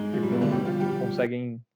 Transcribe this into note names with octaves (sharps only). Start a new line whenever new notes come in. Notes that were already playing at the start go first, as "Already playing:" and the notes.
Already playing: G#2 G#3
F3
G3
B2 B3
D3 D4
G3 G4
F3 F4
G3 G4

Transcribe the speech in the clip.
Que eles não, não conseguem.